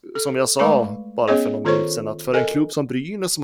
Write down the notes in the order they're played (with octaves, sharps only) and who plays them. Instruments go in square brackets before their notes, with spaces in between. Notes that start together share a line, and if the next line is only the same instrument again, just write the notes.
[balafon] A4
G#3 A3 B4 F5 B5 C#6
B3 C#4 G#4 C#5 D#5
D#3 F4 A4 C5 C#5 C#6
A4 A#4 D#5 G#5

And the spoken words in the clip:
som jag sa bara för någon minut sedan, att för en klubb som Brynäs som